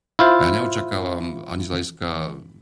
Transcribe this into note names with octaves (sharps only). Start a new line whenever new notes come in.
E4 F4 C5